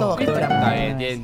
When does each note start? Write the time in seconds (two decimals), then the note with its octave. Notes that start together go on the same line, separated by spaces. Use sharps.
0.21 D5
0.28 D#5
0.35 E5
0.42 F5
0.50 A2 E3 G3 F#5
0.66 F5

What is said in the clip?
Todos ¿Viste? quebramos. Está bien, alguna vez.